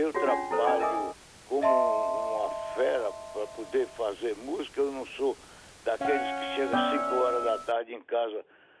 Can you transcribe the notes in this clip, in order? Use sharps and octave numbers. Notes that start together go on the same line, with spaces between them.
F4 F#4 G#4 C#5 F#5
C#4 D4 F4 F#5
E4 A4 C5
C#4 D5 G5 G#5 B5 D6
A#4 D#5 E5 G#5 D6 D#6
G#5
D#5 E5 A5 C6
C#4 F5 F#5
B3 D5 E5 G5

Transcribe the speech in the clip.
Eu trabalho como um- uma fera para poder fazer música. Eu não sou daqueles que chega às 5 horas da tarde em casa,